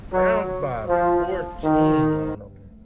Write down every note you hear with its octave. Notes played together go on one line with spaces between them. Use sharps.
F#3
F3
D#3